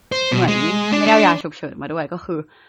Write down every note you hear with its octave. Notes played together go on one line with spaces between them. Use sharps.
C5
B2
G#3
D4
D4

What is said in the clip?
เหมือนไม่ได้ายาฉุกเฉินมาด้วยก็คือ